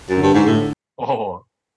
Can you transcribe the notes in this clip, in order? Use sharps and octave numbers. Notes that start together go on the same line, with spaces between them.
F#2
D3
G2
G#2
A2